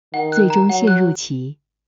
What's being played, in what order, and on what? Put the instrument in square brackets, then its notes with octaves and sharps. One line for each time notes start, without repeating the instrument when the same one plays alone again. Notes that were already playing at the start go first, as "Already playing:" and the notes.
[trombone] D#3 [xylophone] F#5
[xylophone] F#6
A#5
[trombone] F#3 [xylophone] F#5
[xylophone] F#6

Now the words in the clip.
最终陷入其